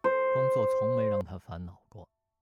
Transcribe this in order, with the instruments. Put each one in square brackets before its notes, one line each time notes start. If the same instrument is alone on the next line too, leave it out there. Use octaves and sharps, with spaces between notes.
[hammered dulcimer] C5